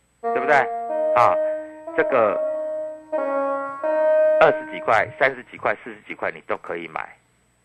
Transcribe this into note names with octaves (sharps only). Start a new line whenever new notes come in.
A#3
D#4
E4
D#4
C#4
D#4
D#4
C#4
D#4